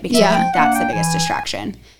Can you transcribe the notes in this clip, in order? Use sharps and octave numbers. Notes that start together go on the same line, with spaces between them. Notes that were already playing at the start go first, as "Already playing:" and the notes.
F3 E5
G5
A#3 D4 F#5
G5
E3 G#5